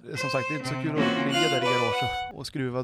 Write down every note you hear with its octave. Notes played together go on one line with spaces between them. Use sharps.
C5
C3 C4
E3 A#3 C4 C#4 F4 F#4
F4 F5 F6 F#6
B4 D5
F#5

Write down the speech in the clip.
som sagt, det är inte så kul att ligga där i garage och, och skruva